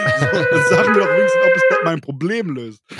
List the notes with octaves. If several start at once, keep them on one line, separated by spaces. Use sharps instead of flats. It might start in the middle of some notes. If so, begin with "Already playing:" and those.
Already playing: D#5
B4
C5
B4
B4
G#4
B4
C5
G#4